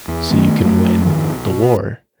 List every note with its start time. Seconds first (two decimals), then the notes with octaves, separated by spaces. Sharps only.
0.08 E2
0.31 D#3 A3 B3
0.61 F2 A3
1.05 F2 G#2 D#3 F3
1.32 B1
1.46 B2